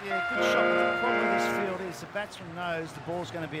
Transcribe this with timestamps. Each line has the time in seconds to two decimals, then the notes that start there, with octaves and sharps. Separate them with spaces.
0.11 F5
0.35 A#2 F3 G#3
1.05 A#2 G#3